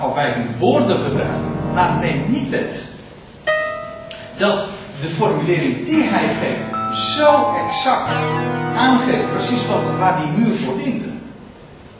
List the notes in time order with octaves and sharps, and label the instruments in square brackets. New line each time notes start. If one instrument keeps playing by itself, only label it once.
[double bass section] A#2
F#1 F2 D#3 G3 A3 A#3
[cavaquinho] D#5 E5 D#6
[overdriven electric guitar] A2
[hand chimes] E6
G#5 C6
[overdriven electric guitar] G5
[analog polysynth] A#2 D#3 B3